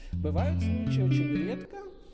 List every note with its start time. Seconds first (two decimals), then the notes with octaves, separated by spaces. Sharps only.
0.13 F2
0.38 F2
0.61 A3
0.86 C3
1.11 D4
1.35 F#3